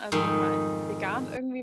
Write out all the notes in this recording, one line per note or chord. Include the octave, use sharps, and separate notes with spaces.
F2 G#2 D#3 C6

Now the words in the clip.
also nochmal in vegan irgendwie